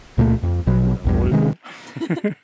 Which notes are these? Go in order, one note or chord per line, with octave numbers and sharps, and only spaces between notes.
C#2 A#2 F3 A3
F2
A#1 B2 F#3
A#1 E2 G2
C3 D#3 G#3